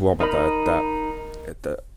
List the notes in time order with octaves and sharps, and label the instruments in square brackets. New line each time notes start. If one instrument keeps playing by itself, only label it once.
[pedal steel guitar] D#4 B5 [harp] A#4 D#5